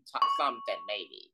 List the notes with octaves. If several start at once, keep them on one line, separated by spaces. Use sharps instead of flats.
C#6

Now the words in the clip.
t- something maybe.